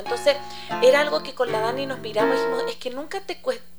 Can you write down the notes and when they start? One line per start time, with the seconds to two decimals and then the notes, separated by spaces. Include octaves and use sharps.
0.06 A#2 F#4 G#5
0.69 F3 A3 F5
1.47 A2 D#3 G4
2.19 F3 C#4 E4 A#4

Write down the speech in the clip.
Entonces, era algo que con la Dani nos miramos y dijimos, es que nunca te cuesta,